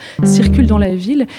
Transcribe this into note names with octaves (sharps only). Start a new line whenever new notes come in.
D3 G3
D#2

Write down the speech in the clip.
circulent dans la ville.